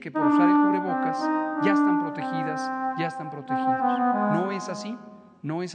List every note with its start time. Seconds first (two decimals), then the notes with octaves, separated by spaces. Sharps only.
0.15 D#4
0.21 D4
0.87 C4
1.19 D#4
1.53 D4
2.17 C4
3.49 C4
3.65 C4
3.81 B3
3.97 B3
4.13 G#3